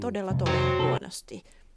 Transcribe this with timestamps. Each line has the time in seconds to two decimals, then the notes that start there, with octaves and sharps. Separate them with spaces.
0.30 C2 F2
0.46 F#3 C4
0.80 C2 A4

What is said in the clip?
todella todella huonosti.